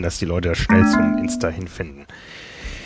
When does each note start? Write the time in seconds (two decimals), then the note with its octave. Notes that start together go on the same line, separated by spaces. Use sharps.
0.70 A3
0.81 D4
0.93 B3